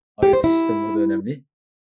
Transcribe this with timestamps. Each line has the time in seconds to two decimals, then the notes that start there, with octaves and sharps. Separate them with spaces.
0.23 G4
0.33 C5
0.44 E4